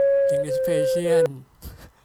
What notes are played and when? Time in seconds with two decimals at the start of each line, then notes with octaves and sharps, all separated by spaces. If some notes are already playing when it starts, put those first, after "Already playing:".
Already playing: C#5
0.48 C5
1.04 C5
1.08 B4